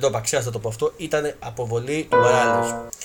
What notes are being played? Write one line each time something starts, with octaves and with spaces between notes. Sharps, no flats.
A#2 B4